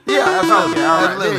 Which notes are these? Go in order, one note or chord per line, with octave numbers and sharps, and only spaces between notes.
G4
F#4
E4
E4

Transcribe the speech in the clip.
Yeah, absolutely. Okay, all right. absolutely.